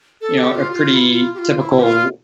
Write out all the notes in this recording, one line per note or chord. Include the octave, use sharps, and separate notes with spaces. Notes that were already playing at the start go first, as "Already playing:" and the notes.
A4
G4
F4
F4
F4
E4
F4
G4
F4
F4
E4
G4
F4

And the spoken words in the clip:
you know a pretty typical